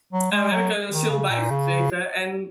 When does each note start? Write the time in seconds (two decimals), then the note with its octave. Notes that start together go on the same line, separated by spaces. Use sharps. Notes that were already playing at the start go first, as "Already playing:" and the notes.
0.13 F#3
0.32 G#3
0.52 F#3
0.91 D#3
1.10 C#3
1.30 A#2
1.50 C#3